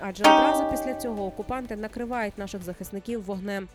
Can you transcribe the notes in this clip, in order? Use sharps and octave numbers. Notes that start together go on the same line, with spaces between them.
C#4 D#4 G4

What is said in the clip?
адже одразу після цього окупанти накривають наших захисників вогнем.